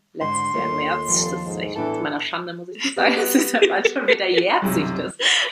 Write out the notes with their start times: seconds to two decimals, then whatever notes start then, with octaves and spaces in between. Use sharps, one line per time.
0.21 G#2 D3 C6
0.54 D#2 A3 F4 C#5
1.08 F1 F3 A4
1.45 G#2
1.76 A2 E3 B3 D4 A4
2.96 G3 B3 F#4 D5
4.62 B1 F#2 C3